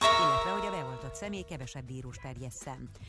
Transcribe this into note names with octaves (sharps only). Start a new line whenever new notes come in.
A#4 E5 A#5 C#6